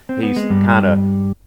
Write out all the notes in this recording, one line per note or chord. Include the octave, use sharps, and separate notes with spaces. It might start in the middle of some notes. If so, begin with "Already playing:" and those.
C4
B3
G#3
G2 G3